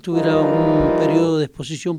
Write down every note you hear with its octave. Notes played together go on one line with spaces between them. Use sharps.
E3 F3 G3 D#4 F4 A#4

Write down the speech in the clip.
tuviera un periodo de exposición